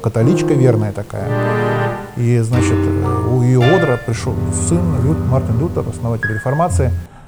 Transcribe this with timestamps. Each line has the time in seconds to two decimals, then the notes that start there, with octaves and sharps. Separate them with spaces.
0.21 D#3 F3
1.16 A#2 D3 G3 G#3 D4 G4
2.53 F#2 C3 E3 G3 B3 D#4 G4
3.03 F#5 A#5 D6
3.61 B2 F4 D5 F5
4.10 E2 G2
6.23 G#6
6.70 F2